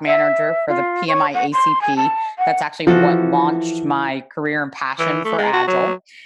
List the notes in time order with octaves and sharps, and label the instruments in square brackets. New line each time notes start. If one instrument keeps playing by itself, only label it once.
[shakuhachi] E5
F4
C#5
F#5
C6
G#5
A5
F#5
[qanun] E3 F#4 A4 [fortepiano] F3
[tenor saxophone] E3
A3
G#3
F#4
F#3